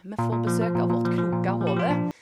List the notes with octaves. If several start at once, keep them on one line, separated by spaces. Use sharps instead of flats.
A#2
A#2
F3
F3
A#2
A#2
F3
F3
A#2
A#2
F3
G4
F3 F4
A#2 D4